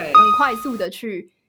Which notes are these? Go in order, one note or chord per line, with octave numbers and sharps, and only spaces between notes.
D#6